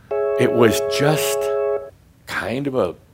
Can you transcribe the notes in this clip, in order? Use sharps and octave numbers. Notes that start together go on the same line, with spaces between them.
G#4 C#5 E5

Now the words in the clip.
It was just kind of a